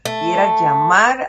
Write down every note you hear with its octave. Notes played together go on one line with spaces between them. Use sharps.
A3